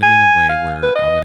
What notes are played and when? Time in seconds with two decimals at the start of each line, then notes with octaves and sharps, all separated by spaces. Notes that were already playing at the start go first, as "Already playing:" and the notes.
0.03 G#5
0.49 F5
0.83 B4
0.95 D#5